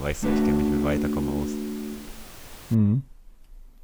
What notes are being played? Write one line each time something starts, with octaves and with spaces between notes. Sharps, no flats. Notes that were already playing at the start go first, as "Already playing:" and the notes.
A3 D4 F#4 B4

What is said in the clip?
Weißt ja, ich kenne mich mit Weiterkommen aus. Mhm.